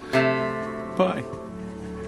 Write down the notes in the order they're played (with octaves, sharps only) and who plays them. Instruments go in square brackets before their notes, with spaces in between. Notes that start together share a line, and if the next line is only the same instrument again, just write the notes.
[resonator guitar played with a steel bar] C3 A3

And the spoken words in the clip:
Pai.